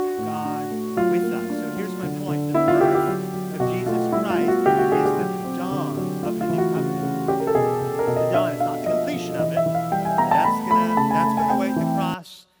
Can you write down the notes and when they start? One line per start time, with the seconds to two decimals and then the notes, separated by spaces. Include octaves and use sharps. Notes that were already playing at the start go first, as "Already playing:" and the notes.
Already playing: D4 F#4
0.18 A2
0.45 D4
0.70 A3
0.97 F#3 F4
1.23 A#3
1.50 D4
1.76 F#3
2.03 D3
2.28 D3
2.54 B3 E4
2.68 F4
2.81 D3 G4
2.95 G4
3.07 F#3
3.34 F#3
3.60 B2 F#4
3.86 A3 F4
4.12 G3 E4
4.30 F4
4.39 B3
4.48 F#4
4.66 D3 G4
4.79 F#4
4.92 D4 G#4
5.05 G4
5.17 F#3
5.44 C4
5.71 D3
5.97 F#3
6.23 A3 F4
6.41 F4
6.50 E3
6.58 F#4
6.76 C#3
7.02 C#3
7.28 C#4 G4
7.40 A#4
7.47 A4
7.55 B2 G#4
7.81 B2
7.99 A#4
8.07 B2
8.16 D#5
8.34 D4 E5
8.60 D4 F5
8.86 F3 D#5
9.13 F3
9.39 E3 D#5
9.57 E5
9.66 E3
9.75 F5
9.91 G3 G5
10.05 G#5
10.18 B3 A#5
10.31 A5
10.44 A3 B5
10.70 A3 B5
10.97 C#3 A5
11.11 G#5
11.23 A3
11.37 G#5
11.50 C4 G5
11.76 E3